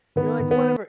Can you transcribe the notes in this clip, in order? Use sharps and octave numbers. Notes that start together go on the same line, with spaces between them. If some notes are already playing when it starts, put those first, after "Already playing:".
D#3 B3
D#3
B3